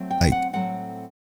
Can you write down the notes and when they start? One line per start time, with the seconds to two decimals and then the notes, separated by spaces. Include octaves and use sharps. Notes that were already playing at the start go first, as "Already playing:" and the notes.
Already playing: F#3 A3 C4
0.11 G5
0.32 F#5
0.53 A2 F#3 A3 C4 F#5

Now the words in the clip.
like?